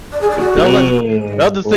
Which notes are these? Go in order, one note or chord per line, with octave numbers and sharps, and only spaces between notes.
D5
G#4
D5
F#4